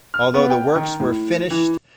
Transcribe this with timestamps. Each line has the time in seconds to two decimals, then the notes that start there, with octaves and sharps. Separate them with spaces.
0.14 F6
0.34 B3
0.50 G5
0.75 D#3
1.00 A2
1.51 E3